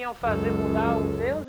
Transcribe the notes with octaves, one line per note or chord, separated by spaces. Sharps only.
C#2 F#2 G#3 A4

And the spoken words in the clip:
iam fazer mudar o Deus